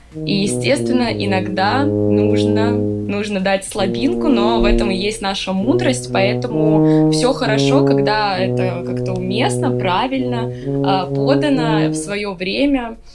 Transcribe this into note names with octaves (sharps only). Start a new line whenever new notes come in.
D#3
B2
A#2
G#2
G#2
A#2
B2
B2
D#3
C#3
B2
B2
B2
B2
C#3
C#3
D#3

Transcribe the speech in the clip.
и, естественно, иногда нужно, нужно дать слабинку, но в этом и есть наша мудрость, поэтому все хорошо, когда это как-то уместно, правильно а, подано в свое время.